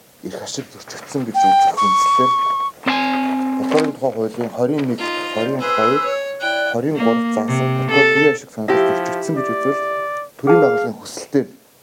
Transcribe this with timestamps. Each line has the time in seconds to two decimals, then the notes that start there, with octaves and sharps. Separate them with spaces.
1.35 G5
1.77 C#6
2.86 C4 C5 G#5
4.98 D#4 F4
5.27 C5 D5
5.59 G#4 B4 C5 E6
6.04 C#5
6.40 E4 D5 G5 F#6
6.95 A#3
7.47 C3
7.91 A4
8.68 F3 E4 G4 E5
9.37 D5
10.47 G#4 F5 A5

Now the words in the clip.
эрх ашиг зөрчигдсөн гэж үзэх үндслээр прокурорын тухай хуулийн 21, 22, 23 заасан прокурор төрийн ашиг сонирхол зөрчигдсөн гэж үзвэл төрийн байгууллагын хүсэлтээр